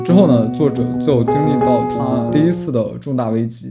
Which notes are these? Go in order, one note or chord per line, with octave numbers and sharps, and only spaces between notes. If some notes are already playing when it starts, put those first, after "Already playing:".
Already playing: F#4
B2
B2
B2
B2
B2
B2
B2
B2 G#4
B2
B2 G#4
B2
A#2
A#2
F3
F3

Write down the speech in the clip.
之后呢，作者就经历到他第一次的重大危机。